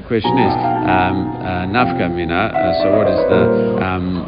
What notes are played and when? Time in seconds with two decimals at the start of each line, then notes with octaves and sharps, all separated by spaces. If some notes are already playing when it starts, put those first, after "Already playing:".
0.24 B2 F#3 G#5 A#5
0.37 G5 A5
0.50 F#5 G#5
0.63 F5 G5
0.76 G5 A5
0.88 G#5 A#5
1.78 C3 F3 F5 G5
2.54 E5 F#5
2.67 D5 E5
2.80 D5 E5
2.93 C#5 D#5
3.05 C5 D5
3.18 B4 C#5
3.31 A#2 G3 A#4 C5